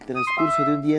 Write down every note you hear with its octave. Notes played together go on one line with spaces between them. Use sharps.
D#6
C6
E5